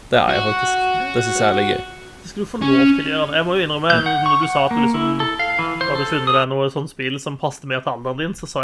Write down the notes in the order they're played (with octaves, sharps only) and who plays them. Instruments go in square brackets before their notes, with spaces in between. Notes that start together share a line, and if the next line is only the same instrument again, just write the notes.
[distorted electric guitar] F#4
C#4
[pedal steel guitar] G6
F#5
C#6
F#5
A#3
E4
A4
F5
E3
C5
A4
D#6